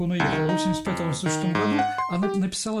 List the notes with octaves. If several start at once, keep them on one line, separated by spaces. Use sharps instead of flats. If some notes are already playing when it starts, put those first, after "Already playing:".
C2
D#3
D#4
F2
D#3
G#2
F#5
C6
G4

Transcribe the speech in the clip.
он уехал, в 85-86 году, она написала